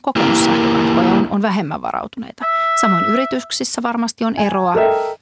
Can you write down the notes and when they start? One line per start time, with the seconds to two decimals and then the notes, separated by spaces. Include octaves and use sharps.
0.16 A#3 E4 G4 A#4
2.43 E5
4.37 G#5
4.75 A4 A#4 D#5 E5 G5